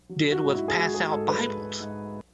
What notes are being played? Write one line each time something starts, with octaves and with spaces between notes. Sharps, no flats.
F#3
F#4
G#2
E4
G#4
G#2 F#4
G#4
G#2 A4
B4
G#2
G#2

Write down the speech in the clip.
did was pass out Bibles.